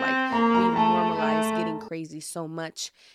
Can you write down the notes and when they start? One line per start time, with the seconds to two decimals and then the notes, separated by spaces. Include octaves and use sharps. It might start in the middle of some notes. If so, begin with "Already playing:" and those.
Already playing: C4
0.32 A#3 A#5
0.55 A#5
0.76 A3 A5
1.18 A3